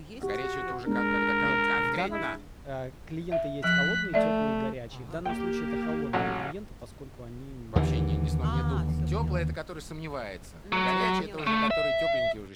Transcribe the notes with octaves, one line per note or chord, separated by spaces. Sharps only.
F#4 G4
G#3 D4 A#4
E4
E5
F3 F#6 B6
A3 D5 E5
A#3 G4 G5
A1 F#3
D#2 D3 E3
F#3
A3
E5